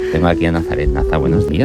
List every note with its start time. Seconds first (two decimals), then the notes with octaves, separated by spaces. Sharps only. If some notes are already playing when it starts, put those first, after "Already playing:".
Already playing: F#4
0.32 E4
0.64 F#4
0.96 G4
1.29 G#4